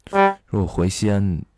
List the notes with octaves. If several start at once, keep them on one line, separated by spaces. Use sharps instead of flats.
G3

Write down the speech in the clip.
如果回西安，